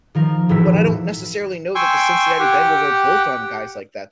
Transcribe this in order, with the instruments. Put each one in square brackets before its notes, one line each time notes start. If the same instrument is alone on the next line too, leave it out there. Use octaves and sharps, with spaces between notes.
[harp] D#3 F3 A#4
E1 A2 E3 E6 B6
[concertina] G5 G#5 C6 C#6 E6
G4 F#5 G5